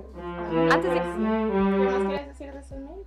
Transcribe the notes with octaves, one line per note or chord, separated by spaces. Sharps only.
F3
E3
F3
A3
G3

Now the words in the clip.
Ay, no, Antes de- pero sí. ¿Qué más querías decir de Sunny?